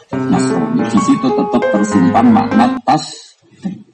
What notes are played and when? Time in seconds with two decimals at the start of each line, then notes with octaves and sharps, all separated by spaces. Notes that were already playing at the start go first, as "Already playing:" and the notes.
0.13 C3
0.36 C3
0.50 A3
0.79 A#2
0.97 C#6
1.29 G#4
1.62 C5
1.75 G#3
1.92 G#2
2.15 G#1
2.51 C4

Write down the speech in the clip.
Nasrani. Di situ tetap tersimpan makna tas.